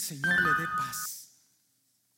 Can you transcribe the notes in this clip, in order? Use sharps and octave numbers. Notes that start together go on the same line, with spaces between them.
G6
A6
F#6
D#6